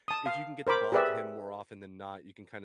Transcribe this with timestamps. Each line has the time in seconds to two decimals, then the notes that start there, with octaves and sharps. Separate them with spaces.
0.08 A5 D#6
0.26 F5
0.67 A#4 C5 B5 D6
0.92 G4 G#4 B4 D5 E5